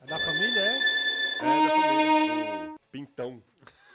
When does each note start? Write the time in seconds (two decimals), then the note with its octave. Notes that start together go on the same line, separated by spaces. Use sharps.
0.12 A6
1.43 D#4